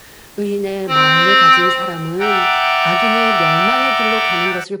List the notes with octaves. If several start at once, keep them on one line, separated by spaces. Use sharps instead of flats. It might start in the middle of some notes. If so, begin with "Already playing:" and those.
C4
D5 E5 F#5 G5 A#5